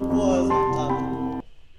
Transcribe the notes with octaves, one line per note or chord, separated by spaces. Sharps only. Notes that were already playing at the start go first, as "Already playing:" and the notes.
Already playing: F2 G3
F2
G3
C3 A5 C6
C2
C3 G5 B5
C2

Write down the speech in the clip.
was on top of the pool?